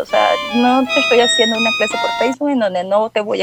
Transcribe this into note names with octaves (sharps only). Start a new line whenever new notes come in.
D5 C6
G#5
E5 D#6
A#6
D#6
F5 A#5